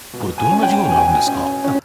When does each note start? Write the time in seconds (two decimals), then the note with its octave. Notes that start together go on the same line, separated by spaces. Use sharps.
0.13 B2
0.38 G#5
0.51 C#4
0.63 G5
0.89 B2 G#5
0.98 G5
1.07 G#5
1.26 C#4
1.64 C#4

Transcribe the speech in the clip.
これどんな事業になるんですか？